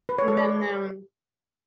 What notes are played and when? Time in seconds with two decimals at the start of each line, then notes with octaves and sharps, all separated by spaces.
0.09 B4
0.18 C#5
0.28 A4
0.38 D5